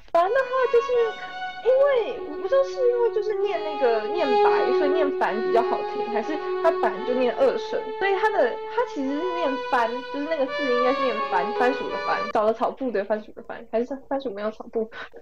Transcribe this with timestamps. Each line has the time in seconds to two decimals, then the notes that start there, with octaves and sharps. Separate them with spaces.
0.25 B4
0.59 C#5
0.96 F#5
1.30 F#5
1.66 G#4
2.01 F#4
3.42 G#4
4.14 G#4
4.49 F#4
5.20 F#4
5.55 G#4
6.25 F#4
6.96 A4
7.31 A4
9.08 B4
10.49 D5
10.85 C#5
11.21 G#4
11.56 B4
11.92 D5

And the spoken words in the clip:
烦的话就是。因为我不知道是因为就是念那个念白，所以念板比较好听，还是他本来就念二声，所以他的他其实是念番，就是那个字应该是念番，番薯的番，找了草布的番薯的番，还是番薯没有草布？